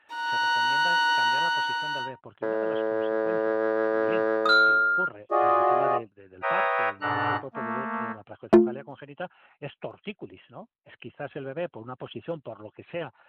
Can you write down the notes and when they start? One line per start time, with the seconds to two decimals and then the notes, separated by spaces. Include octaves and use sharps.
0.15 A#5 F#6
2.42 A2
4.46 D#6 F6
5.31 F4 F#4 G#4 D5 D#5
6.42 B4 C#5 E5 G5 A#5 D#6
7.01 G#2 B2 D4 A4 A#5 F#6
7.54 A3 A#3
8.53 A3 F4